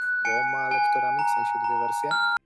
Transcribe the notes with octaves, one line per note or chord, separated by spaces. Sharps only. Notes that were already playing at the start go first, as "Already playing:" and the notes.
Already playing: F#6
G#5 C#7
G#5
A#5
A#5
F6